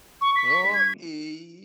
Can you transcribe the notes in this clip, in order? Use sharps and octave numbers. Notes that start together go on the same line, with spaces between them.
C#6
B6
G#6